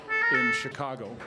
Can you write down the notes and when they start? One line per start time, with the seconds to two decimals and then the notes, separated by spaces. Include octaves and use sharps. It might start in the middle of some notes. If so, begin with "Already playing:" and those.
0.09 A4
0.22 A#4
0.34 A4